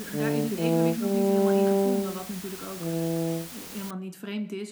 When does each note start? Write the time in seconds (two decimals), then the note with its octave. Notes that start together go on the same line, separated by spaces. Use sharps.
0.13 D3
0.59 E3
1.03 G3
2.81 E3